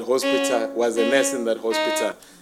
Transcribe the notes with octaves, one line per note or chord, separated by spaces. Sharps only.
C#4
C#4
D#4